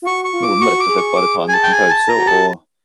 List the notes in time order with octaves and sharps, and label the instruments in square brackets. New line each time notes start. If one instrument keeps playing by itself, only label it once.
[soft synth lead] F4
[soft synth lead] F#4 [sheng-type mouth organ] C#6
[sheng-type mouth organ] C#6
[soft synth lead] F4
[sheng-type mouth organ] D6
[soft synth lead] F#4 [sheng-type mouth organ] C#6
[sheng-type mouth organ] D6
[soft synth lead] G#4
[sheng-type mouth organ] C#6
D6
G#5
A5
G5
G#5
A5
A#5
[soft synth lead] F#4
[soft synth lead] G4 [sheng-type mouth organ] A5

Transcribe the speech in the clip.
noen, må rett og slett bare ta en liten pause og